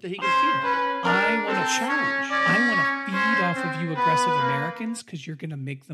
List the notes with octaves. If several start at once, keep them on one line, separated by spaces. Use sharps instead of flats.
C#4 C5
C#4 B4
D4 A#4
C4 A4
C#4 C#5
C#4 D5
C#5
C#4 C5
C4
B3 B4
A#3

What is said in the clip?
that he can feed off of. I want to Challenge. I want to feed off of you aggressive Americans because you're going to make the